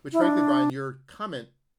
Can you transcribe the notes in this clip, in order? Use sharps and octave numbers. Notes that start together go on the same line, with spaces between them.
E4
D4